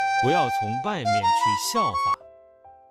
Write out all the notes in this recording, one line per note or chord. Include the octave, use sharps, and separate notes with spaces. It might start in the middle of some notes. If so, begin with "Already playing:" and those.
Already playing: G5
F5
A#5
B5
C#6
C#6